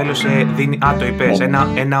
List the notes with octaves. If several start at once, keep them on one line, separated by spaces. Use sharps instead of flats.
D#2 B2
D#3 A3
D2 G3 D5
F#3 C#4
C2 G2 F3 A3 D4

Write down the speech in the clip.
τέλος δίνει. Α, το είπες. Όπα. Ένα, ένα